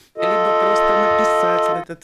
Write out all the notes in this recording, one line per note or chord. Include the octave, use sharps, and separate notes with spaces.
F4 A4 D#5